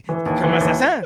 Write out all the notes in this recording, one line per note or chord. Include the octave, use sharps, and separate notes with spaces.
E3
D#2
E3
D#2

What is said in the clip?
qui- comment ça sent.